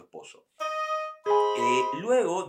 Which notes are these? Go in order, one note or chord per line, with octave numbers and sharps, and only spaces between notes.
D#5
G#4 C5 D#5 G#5 B5